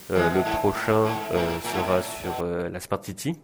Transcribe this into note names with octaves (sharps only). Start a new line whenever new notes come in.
E3 G#3
B2
G#2
A2
G#2
A2
A2
G#2
A2
B2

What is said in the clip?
Le prochain sera sur la Smart City.